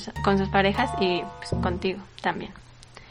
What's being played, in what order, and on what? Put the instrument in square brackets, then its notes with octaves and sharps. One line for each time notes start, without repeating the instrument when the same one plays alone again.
[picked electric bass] D2 [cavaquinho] A#5
[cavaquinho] B4 A5 [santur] D#5 F5 C#6
[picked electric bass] D#2 A#3 [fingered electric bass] B2 F3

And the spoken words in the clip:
con sus parejas y pues, contigo también.